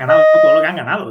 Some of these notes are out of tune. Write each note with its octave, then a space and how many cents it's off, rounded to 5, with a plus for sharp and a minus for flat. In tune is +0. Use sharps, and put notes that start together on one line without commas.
D#5 +5